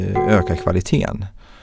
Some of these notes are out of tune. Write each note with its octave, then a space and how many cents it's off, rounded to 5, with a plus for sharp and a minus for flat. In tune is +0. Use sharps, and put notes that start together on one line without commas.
F#4 -10 A4 +0 F#5 +40